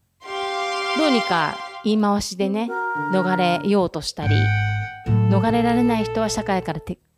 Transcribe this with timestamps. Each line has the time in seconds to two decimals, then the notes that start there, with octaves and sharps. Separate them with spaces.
0.24 G4 F5 C6
2.41 C4
2.68 F#4 A#4
2.95 D3
4.22 G#1 F#5 G5
5.06 A2 F#3 A4
5.46 A#1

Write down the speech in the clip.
どうにか言い回しでね、逃れようとしたり、逃れられない人は社会から